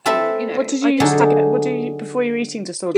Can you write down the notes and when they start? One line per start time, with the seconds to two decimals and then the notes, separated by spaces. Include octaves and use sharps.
0.06 C4 A4 B4 E5
1.00 D3 F#3 D#4 G#4 A4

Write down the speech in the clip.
and you know. What did you I used to get? What do you before your eating disorder?